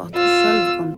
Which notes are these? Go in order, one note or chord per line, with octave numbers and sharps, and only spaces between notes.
F4 E6